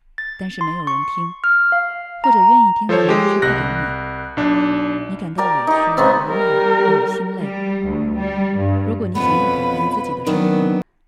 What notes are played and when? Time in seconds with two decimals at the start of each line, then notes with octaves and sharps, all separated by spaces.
0.18 A6
0.61 C6
0.87 C#6
1.44 F6
1.72 F5
2.24 A#5
2.89 F3 A4 C5 C#5
3.09 G#3 G4
3.42 C2 F#6 A#6
4.37 B1 D4
5.38 G4 A#4 D5
5.67 D#4 G4
5.97 C#3 G#3 B3 C4
6.30 G3 A#4
7.40 G3
7.87 D2
8.17 G3
8.57 G2
9.15 F2 B2 B3 C#4 F4 B4 B5
10.26 D#3 F#3 B3 C4 D4